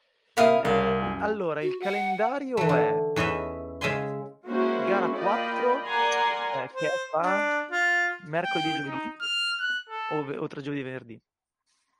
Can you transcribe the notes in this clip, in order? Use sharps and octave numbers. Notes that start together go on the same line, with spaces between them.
C3 A#3 E4 A#4 F5 D#6
C2 A#4 F5
F#2 G#5
F#4
F#5
E3 A3
D3
E2 E3 C#4 D#5 E5
C#3 G#3 E5 F5 G#5 C6
G#3 A#3 C#4 E4 F#4 C5
A#3 F4 D5 D#5 G5 B5
A#4 D5 F#5 G#5 A#5 C6
C5
D4
F4
G5
D#4
F6
F#6
A4